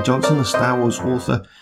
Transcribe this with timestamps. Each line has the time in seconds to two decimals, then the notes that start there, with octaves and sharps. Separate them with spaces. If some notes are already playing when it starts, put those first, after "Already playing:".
Already playing: C5 D#5
0.08 C4
0.23 A#4 D5
0.54 C3 C5 D#5
0.99 F2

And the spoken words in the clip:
Johnston, the Star Wars author,